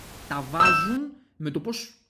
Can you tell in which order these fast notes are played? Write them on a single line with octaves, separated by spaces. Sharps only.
E6 G6 E7